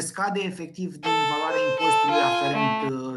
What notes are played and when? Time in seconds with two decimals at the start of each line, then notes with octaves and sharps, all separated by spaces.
1.04 A4
1.50 C5
1.79 A4
2.10 F4 G#5
2.53 A3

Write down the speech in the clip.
scade efectiv din valoarea impozitului aferent